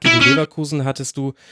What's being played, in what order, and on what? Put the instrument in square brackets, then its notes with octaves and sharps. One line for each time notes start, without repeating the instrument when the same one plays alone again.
[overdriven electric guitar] E4
C#4